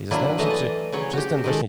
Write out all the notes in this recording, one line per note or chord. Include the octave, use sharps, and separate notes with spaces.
F#3 A#3 D4 E4 F4 B4
E3 A3 D#5
D5
C#3 F#3 C#5
F#4 G4
D#3 G#3 A4